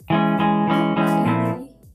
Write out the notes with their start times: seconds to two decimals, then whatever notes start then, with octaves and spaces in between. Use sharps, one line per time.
0.10 E3 G#3 C#4
0.39 E3 G#3 C#4
0.67 E3 G#3 C#4
0.96 E3 G#3 C#4
1.25 A#2 F3 A3 C4 E4